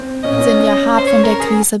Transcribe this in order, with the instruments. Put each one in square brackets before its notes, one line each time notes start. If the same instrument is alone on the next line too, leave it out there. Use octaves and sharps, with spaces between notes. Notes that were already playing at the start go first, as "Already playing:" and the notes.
Already playing: [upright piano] C4
[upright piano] C#4 [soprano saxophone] D#5
[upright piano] C#4
[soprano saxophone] C5
C#5
A#4
G#4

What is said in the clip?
ja. sind ja hart von der Krise